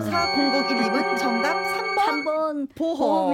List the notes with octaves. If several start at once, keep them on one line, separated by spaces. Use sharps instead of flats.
F#3 G4 G5 C#7